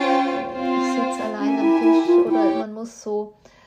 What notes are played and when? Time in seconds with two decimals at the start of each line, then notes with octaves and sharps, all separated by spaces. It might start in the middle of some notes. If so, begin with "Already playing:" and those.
Already playing: C#4 F4 C5 G5
0.51 C4 F4 C5
1.39 C#4 G4 A#4 E5 G#5
1.61 E4
1.83 E4
2.06 F4
2.28 E4 G4 C#5 G5